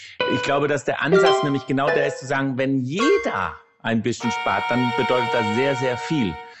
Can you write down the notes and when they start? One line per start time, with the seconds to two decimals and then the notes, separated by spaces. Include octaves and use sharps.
0.21 B4
1.12 G4 D#5 D6 F6 B6
1.23 E5 G5 C6 D6
1.87 B4 C5 E5 G#5 A6
2.99 A#4 C#6 G6 C7
4.21 A#4 F#5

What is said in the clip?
Ich glaube, dass der Ansatz nämlich genau der ist zu sagen, wenn jeder ein bisschen spart, dann bedeutet das sehr, sehr viel